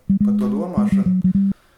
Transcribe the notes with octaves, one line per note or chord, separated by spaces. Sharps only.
G3
G#3
G#3
G3
F#3
F#3
G3